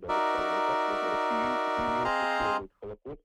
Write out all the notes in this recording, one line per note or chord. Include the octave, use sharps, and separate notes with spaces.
D#4 F#4 A#4 D5 E5
C4 G#4 C5 D#5 F5 A#5